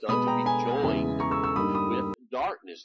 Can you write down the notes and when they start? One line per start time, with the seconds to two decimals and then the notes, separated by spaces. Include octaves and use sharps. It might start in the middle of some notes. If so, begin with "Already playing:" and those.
0.08 B2 G#3 B3 B5 D#6
0.27 G5 A#5
0.45 G#5 B5
0.83 E2 C#3 G#3 B3 E4
1.20 A#5 C#6
1.31 C#6 E6
1.44 C#6 E6
1.56 G2 G3 A#3 D#4 B5 D#6
1.74 B5 D#6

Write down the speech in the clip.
not to be joined with darkness.